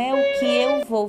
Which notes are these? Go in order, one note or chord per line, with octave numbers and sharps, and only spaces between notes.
C#5
D5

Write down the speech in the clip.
é o que eu vou